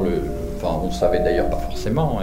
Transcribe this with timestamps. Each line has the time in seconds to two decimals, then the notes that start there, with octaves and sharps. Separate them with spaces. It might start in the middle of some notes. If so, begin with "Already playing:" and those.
Already playing: F5
0.28 G#4 D5
0.65 D#4 F5
1.01 G#4 D5 D#5 F#5
1.37 D4 F5
1.74 F#4